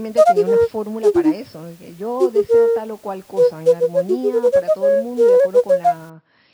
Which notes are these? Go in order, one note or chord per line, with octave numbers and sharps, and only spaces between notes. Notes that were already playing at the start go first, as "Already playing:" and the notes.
D#5
F5
G#4
A#4
G#4
F4
D#4
F#4
G#4
A#4
B4
B4
B4
C#5
F#4
G#4
A#4
B4
C#5
D#5
C#5
A#4
B4
C#5
B4
C#5
F5